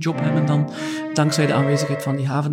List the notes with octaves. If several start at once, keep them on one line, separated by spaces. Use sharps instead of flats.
C3 F3 A3 A#3 C4 D4
D#4
A#4 C5 C#5 E5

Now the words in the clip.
job hebben dan dankzij de aanwezigheid van die haven.